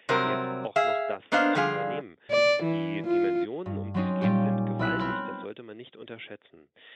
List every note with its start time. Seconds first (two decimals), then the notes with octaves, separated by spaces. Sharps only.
0.09 C3 F#3 G3 C4 A#4
0.76 G#4 E5 F5
1.32 A#3 B3 D4 C5 D#5 F5
1.55 D3 F3 G3 G#4 F5
2.31 D5
2.63 E3
3.07 F4
3.66 G2
3.94 F#3 C4 C#4 D#4
4.21 A#2 G3 C#4 G4
4.79 B1 E4 E6 F#6 B6
4.99 C4 B4 F6 G#6